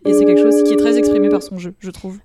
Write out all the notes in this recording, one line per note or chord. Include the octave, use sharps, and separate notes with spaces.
D4 G#4 D5